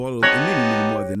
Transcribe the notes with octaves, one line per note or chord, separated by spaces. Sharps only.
B3 D#4 G4 C#5 A5 F#6 A#6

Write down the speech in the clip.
all those, and many, many more than